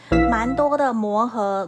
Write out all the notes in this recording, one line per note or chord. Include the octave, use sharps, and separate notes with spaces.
A#1 E3 F5 E6 B6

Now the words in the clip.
蛮多的磨合。